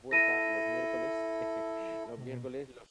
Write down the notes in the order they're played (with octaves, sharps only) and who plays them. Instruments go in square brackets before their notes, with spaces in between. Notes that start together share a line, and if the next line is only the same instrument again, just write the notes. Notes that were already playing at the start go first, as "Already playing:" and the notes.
[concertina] E4 A4 [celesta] A#6 D#7